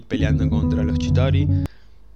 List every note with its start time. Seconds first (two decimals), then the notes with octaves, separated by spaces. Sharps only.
0.13 C4
0.19 F1 D#2 D3 C#4
0.30 C4
0.40 C4
0.52 A#3
0.63 B3
1.06 G1 F#2 D3
1.40 D4
1.49 C#4